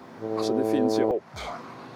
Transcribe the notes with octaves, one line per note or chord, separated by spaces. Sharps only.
A2